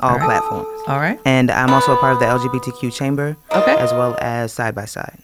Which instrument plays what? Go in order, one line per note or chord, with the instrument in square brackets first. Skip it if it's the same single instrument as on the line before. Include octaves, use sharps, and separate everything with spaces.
[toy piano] A4 A5 E6
[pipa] B3
[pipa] A#3 F4 [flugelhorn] D#5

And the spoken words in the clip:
all All right. platforms. All right. And I'm also a part of the LGBTQ chamber, Okay. as well as Side by Side.